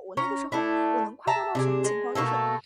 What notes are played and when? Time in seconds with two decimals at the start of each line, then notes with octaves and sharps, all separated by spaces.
0.17 C#4 C#5 A#5
0.52 A3 D4 E4
1.27 E5 A5 A#5
1.55 C3 D4 G#4
1.84 G#3
2.15 B2 A3 A#3 A4